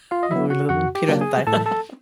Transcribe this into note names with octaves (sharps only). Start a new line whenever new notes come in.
F4 F5
D#5
F#3 B3 E4 E5
F#4 F#5
F2 F#4 F#5
G4 G5
C#3 F#3 A#3 D4
G#4 G#5
A2 A4 A5
A4 A5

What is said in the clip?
Var en liten piruett där.